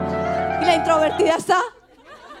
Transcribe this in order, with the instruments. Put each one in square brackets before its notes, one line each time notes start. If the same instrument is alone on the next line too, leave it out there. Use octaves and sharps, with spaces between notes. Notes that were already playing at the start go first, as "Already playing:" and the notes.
Already playing: [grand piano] F2 D3 F#3 A3 D4 [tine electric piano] E5 F#5
[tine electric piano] E5
F5
F#5
G5
F#5 G#5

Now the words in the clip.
Y la introvertida está,